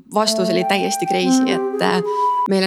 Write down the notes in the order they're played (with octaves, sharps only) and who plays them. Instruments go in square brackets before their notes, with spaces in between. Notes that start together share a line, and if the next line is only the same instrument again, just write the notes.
[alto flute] A3
G5
C4
G4
G#4
B5